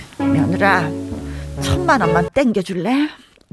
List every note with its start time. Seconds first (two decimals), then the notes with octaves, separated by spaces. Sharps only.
0.19 G2 C#4 E4
0.65 F#3 A3
1.11 D2
1.57 C#3 F#3
2.02 D2 A4 C#5